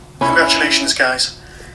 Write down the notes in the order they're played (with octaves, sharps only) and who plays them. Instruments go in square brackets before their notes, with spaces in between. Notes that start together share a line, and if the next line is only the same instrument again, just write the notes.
[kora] C#4 E4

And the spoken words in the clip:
Congratulations, guys.